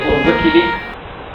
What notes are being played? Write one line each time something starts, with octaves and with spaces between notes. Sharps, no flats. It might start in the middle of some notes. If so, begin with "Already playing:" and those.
Already playing: G#4
C4
A#3 A#4
G#3